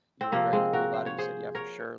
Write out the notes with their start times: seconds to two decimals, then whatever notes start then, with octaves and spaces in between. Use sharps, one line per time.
0.21 C4
0.32 C3 F3 A#3
0.53 G#3 C4
0.73 F#4 A#4
0.93 C5
1.06 C#5
1.18 G#4 C5
1.55 A#4 C#5